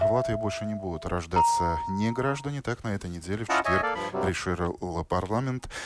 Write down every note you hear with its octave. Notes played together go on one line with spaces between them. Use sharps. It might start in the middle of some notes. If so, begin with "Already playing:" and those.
E5
A#5
C#4 E4 F4 D#5 F#5 A5
C#5 D#5 E5 G#5
A#3 A4 D5 F5
G2 F3 B5
G2 C3 F#3 G3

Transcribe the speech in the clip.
В Латвии больше не будут рождаться не граждане. Так, на этой неделе, в четверг, решил парламент,